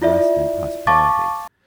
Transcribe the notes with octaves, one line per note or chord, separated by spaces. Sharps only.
E4 F4 D5 E5
F5 A5 C#6 D6 A6